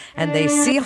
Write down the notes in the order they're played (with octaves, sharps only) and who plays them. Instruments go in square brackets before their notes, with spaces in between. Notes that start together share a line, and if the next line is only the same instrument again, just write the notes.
[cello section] D4